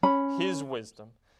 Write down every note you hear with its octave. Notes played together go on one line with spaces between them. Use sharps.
C#4 B5